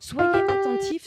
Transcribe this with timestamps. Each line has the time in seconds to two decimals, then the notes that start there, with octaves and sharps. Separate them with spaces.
0.19 F4
0.34 G4
0.48 G4